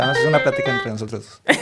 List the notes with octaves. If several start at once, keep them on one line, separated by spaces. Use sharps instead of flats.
G5
A#4
C4
C#5
G4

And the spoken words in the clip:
Estamos, es una plática entre nosotros.